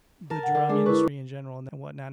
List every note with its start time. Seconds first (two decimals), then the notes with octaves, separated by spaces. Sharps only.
0.30 A#4 A5
0.43 F#5
0.55 D3
0.69 G#3 D4 G#4
0.86 E4 B4 C#6